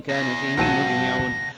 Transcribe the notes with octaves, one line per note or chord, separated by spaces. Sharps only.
E2 A#6
A#1 G2 C4 F#4 A#4 A5 D#7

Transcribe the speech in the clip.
كان فيه المجمعون